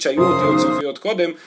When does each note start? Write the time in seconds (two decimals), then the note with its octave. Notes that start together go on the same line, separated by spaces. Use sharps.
0.17 F#2 C#3 C5 D#6
0.42 B1 D#3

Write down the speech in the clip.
שהיו אותיות סופיות קודם,